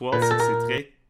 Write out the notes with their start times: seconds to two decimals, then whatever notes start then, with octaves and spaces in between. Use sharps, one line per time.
0.13 A#2 B4
0.22 A#4
0.31 A4
0.40 A#4